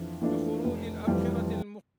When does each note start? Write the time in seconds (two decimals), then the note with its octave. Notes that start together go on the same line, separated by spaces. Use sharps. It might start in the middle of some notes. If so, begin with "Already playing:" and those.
Already playing: F2 E3 D4 F4
0.22 E3 A3 D4 F4
0.64 F1
1.07 F2 E3 G3